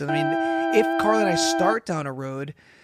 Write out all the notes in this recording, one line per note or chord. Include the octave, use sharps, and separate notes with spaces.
E4 G5